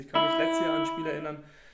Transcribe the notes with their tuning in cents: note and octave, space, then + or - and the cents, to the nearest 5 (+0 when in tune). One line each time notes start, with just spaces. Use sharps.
E4 -5